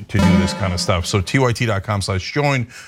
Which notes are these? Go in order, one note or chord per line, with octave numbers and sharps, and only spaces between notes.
F3 G3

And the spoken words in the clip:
to do this kind of stuff. So tyt.com slash join,